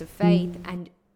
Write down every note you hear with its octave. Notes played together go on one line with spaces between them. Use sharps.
F3